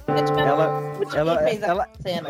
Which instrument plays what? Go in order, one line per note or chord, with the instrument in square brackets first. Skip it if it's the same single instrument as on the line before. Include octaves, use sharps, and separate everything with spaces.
[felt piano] D3 [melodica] C4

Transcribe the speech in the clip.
Ela, ela, ela, a cena.